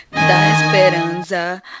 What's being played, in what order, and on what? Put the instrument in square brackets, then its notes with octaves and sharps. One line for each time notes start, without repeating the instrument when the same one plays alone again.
[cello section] D#3 [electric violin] D#5 G#5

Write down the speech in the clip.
da Esperança